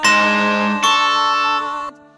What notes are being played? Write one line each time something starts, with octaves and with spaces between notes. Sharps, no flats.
G#2 G#3 C6 A#6 E7
A4 C#6